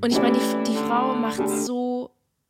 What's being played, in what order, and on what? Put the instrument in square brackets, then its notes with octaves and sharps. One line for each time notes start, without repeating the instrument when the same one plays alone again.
[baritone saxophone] E3 [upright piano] A3 C#4 G4 D5
[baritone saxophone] D3
[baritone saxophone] C#3 [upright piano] A3 D4 G4
[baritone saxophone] D3